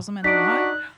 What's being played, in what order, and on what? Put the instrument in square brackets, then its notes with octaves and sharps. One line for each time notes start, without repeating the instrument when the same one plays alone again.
[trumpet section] D4 F#4 [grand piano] D#4 D5 [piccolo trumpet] F#6 [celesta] B6 D7